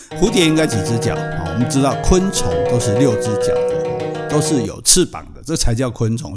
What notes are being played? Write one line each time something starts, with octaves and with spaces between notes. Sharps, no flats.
D#3
F#3
C#4
A#3
D#3
F#3
D#3
A#3
D#3
C#4
D#3
A#3
C#3
F#3
E4
B3
C#3
F#3
B2
F#3
D#4
B3
B2
F#3
D#3
F#3
D#3
A#3
D#3
F#3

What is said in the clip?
蝴蝶应该几只脚？好，我们知道昆虫都是六只脚的哈。都是有翅膀的，这才叫昆虫。